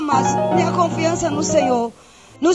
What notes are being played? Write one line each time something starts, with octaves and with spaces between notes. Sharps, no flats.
A#2 F#3 A#5
G#5
D#5
A#2 F#3 F#5
A#2 F#3
G#2 F#3
D#5
F#5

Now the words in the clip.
mas minha confiança no Senhor. No